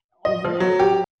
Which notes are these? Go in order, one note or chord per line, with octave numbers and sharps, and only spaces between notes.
D#5
F3
F#3
G4